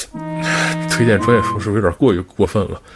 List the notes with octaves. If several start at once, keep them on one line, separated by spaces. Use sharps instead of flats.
E3 D#4
G2 A#2 E4 C6